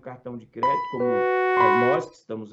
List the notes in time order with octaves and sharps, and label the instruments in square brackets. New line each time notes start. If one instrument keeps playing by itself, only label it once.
[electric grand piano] B5 B6
[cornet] F#4 [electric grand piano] B4
[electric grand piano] B5 C6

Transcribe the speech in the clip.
cartão de crédito, como eh, nós que estamos